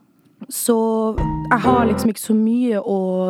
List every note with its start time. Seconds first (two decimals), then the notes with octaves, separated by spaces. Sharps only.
1.18 D#3 A3 A#5
1.64 F1 G3 A#3 C4 G4